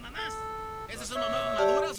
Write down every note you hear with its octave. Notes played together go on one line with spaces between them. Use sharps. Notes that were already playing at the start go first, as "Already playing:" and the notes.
A4
C#5 E5
G4 D5 A5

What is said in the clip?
mamás? ¿Esas son mamás maduras